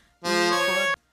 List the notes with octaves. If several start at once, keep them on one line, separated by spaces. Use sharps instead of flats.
F3
C#5